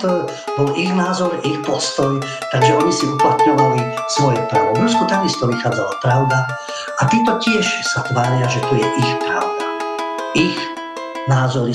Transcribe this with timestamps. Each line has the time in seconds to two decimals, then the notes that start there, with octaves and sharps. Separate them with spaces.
0.09 G#4
0.28 E5
0.47 G#4
0.67 G#4
0.86 G#4
1.05 C5
1.25 G#4
1.44 G#4
1.64 E5
1.84 C5
2.03 D6
2.22 E5
2.42 E5
2.61 A4
2.80 D6
3.00 D6
3.19 A4
3.39 A4
3.58 A4
3.78 E5
3.97 D6
4.16 A4
4.36 E5
4.55 A4
4.75 E5
4.94 A5
5.14 D6
5.33 D6
5.52 F5
5.72 F5
5.92 D6
6.10 A5
6.30 F5
6.49 D5
6.69 D5
6.88 D5
7.08 A5
7.27 D6
7.47 F5
7.66 F5
7.85 F5
8.05 F5
8.24 E4
8.44 C5
8.63 G#4
8.82 E4
9.02 G#4
9.21 G#4
9.41 G#4
9.60 E4
9.80 G#4
9.99 E4
10.18 C5
10.38 E4
10.57 E4
10.77 E4
10.97 C5
11.15 E4